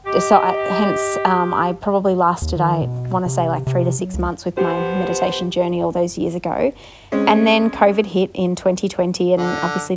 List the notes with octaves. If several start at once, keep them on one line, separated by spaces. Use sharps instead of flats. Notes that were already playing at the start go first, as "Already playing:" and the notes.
G4 D#5
D#2
D#3
B2
C3
C3
F#3
C#2
F3 B3 G4 C5
G#3 C4 C#4
D3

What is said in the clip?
so I, hence um, I probably lasted I want to say like three to six months with my meditation journey all those years ago. And then COVID hit in 2020, and obviously